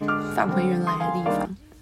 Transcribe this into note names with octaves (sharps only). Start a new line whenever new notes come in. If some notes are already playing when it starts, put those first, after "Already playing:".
Already playing: D3 G#3 D4
D6 F6
D3 G3 C4
C6 D#6
F5 G#5
D#3 G3 A#3 D4 D5 F5